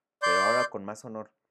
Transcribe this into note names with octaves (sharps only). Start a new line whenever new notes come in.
D5 C6 G6